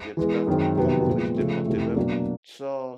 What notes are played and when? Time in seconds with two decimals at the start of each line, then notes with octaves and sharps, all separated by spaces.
0.17 E3 G#3 B3
0.47 F#2 D#3 G#3 C4
0.77 F2 C3 D#3 F#3 B3
1.07 A#2 F3 G#3 B3
1.36 C#3 F3 A3
1.66 F2 C3 E3 A3
1.96 B2 F#3 A#3 D4